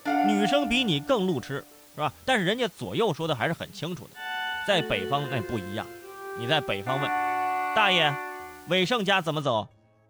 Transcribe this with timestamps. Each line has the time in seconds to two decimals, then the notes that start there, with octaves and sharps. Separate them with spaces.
0.05 D4 F5 F#5
4.17 F#5 A5
4.72 A3 F#4
5.18 F4 C5
6.02 G4
6.87 D4 F#4 F#5